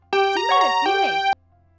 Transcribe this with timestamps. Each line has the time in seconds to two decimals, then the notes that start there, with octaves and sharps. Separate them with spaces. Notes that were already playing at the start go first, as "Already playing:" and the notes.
0.13 G4 G5
0.37 A#5
0.49 C#5 F#5 C#6
0.61 A#5
0.86 G4 G5